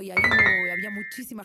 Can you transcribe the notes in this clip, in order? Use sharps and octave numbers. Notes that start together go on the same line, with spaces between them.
C#7
B6
A6
C7
A#6